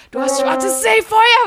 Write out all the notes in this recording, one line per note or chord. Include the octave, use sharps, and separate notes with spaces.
C4
C#4
C4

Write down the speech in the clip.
Du hast schwarzes Seefeuer?